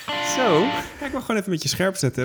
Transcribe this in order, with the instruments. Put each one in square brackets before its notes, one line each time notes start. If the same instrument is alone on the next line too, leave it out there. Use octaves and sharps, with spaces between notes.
[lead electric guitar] D4 F4